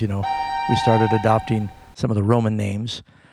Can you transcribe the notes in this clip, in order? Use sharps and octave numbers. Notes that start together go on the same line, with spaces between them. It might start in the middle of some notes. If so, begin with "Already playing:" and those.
G5 A#5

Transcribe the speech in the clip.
You know, we started adopting some of the Roman names.